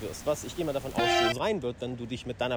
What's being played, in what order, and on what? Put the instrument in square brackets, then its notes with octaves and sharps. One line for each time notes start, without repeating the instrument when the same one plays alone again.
[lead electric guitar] F4 [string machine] E5 G5 G6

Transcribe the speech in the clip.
wirst, was ich gehe mal davon aus, so sein wird, wenn du dich mit deiner